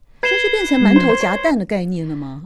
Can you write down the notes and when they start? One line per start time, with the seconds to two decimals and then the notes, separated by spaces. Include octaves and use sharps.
0.23 B4 G#6 C7 E7 G7
0.96 C5
1.09 C5
1.20 C#5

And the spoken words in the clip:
所以就变成馒头夹蛋的概念了吗？